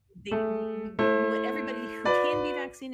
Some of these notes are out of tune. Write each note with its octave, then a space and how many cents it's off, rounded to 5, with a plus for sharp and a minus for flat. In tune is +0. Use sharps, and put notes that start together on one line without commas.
A3 +0 G#4 -10
A3 +0 E4 +0 C5 +45
F#4 -45 B4 +10 D5 +0